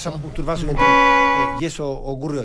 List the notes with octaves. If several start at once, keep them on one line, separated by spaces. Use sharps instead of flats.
C#4 B4